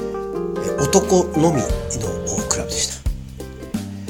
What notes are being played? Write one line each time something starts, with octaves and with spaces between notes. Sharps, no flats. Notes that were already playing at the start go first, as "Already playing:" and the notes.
Already playing: G#1 G3 G4 A#4
G4
F3 F4 G#4
G#4 C5
D5
D#2 G#4 C5
G3
G5
F5
D#5
A#1 A#4 D5
F3 G#4 C5
C5
D#2 A#4 D5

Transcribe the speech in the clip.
男のみのクラブでした。